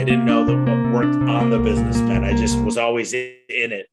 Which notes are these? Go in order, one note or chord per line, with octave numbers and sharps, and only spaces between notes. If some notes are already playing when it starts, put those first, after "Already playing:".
Already playing: C3
A#3
D4
C3
A#3
C3
D4
C3
A#3
C2
A#2
A#3
C2
A#3
C2